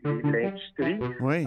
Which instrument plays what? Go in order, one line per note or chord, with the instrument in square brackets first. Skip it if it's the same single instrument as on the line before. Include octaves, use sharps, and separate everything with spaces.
[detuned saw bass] D3
D3
G3
E3
B2